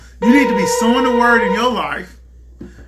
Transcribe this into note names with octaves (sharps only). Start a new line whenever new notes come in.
A#4 B4 A#5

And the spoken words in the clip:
You need to be sowing the word in your life,